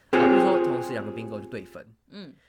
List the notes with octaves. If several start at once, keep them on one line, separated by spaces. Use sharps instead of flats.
C4 F4 G4 G#4 C5 C#5